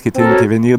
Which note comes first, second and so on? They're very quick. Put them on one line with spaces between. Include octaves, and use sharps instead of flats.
C4 A4 A#4 F#4 C#5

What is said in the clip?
que tienen que venir